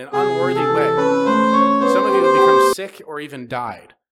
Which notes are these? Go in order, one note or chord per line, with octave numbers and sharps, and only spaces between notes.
C3 G#4
C3
A4
E3
C#4 B4
A3 C5
C#4 C#5
B3 C5
G4
C5
G4